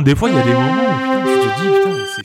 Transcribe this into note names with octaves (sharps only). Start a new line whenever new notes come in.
C4
G4
G6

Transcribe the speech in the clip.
Des fois, il y a des moments où putain, tu te dis putain, mais c'est